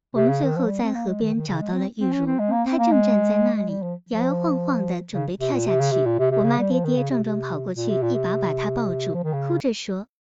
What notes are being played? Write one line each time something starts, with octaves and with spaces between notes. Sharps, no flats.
C3
C#3
D#3
F3
G3
C4
A#3
G#3
D#3
D#3
C#3
G#3
C4
C4
C#4
C4
G#3
C4
A#3
C4
A#3
G#3
G#3
G3
F3
F3
C#3
C3
A#2
C3
C#3
C3
A#2
C3
C3
C#3
G3
F3
D#3
C#3
C3
C3
A#2
C3
A#2
C3
F3
D#3
C#3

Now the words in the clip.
我们最后在河边找到了玉茹，她正站在那里，摇摇晃晃的准备跳下去。我妈跌跌撞撞跑过去，一把把她抱住，哭着说